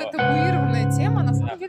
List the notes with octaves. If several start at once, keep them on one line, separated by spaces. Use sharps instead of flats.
C#2 G#2 C3 B4 C5 F#5